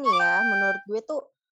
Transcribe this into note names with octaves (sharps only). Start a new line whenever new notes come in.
C#6
D6
G5